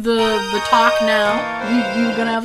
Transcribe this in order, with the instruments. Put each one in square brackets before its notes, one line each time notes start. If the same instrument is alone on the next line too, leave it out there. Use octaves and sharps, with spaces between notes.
[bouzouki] A#4 [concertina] G5 [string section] A#5 D#6 G6
[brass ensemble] D#5 [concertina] G#5 C#6
[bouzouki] E3 A#3 [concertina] F5 A5 C#6
[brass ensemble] C#3 [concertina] B4 G5 [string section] C5 F5
[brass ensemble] D#2 D3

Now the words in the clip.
the the talk now. We we were gonna have